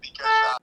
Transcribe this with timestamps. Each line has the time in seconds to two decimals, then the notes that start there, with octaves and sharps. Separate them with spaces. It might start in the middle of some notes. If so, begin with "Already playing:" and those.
0.24 A4